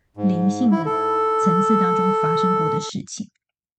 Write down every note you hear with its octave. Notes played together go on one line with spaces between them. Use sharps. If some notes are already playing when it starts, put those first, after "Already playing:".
G#2
E4
A4